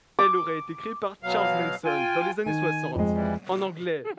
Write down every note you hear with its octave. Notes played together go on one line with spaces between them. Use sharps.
D6
B2 F#3 F5
F4 G5 G#5
D#3 G#5
F2 G#3
E3 G3